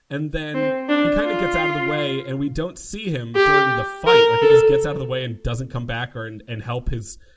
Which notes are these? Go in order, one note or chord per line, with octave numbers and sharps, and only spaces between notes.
C4
D4
F4
G4
A#4
A4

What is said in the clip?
And then he kind of gets out of the way and we don't see him during the fight. Like he just gets out of the way and doesn't come back or and, and help his